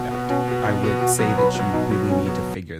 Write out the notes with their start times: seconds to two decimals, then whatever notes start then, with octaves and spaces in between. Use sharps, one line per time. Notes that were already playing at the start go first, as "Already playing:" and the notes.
Already playing: B2 B3 F#4
0.11 B3 F#4
0.30 B2 C#4
0.47 B3 F#4
0.65 B2 D#4
0.83 B3 F#4
1.01 B2 F#4
1.19 F#3 B3 F#4
1.37 B2 B4
1.55 F#3 B3 F#4
1.72 B2 D#4
1.91 F#3 B3 F#4
2.09 B2 C#4
2.26 F#3 B3 F#4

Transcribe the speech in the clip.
that I would say that you really need to figure